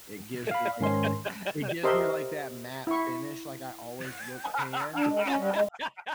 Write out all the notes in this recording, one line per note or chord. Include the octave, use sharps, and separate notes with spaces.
F5 B5
G#2 D#3 C#4 C6
G4 A#4 C5 D#5 E5 C6
E4 C#6
D4
G#3
C#4
G3
G#3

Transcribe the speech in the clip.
It gives me like it gives me like that matte finish. Like I always look tan.